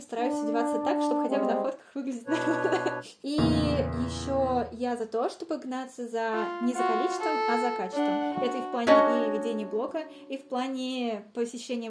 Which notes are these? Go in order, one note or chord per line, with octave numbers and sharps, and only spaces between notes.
D4
G3 G#3 C4
B2 D4 B4 C#5
E2 A#2 C#3
F4
F4 F#4
A4
D4 F#5
F#4
C#4 D4 F#4 C#5 D#5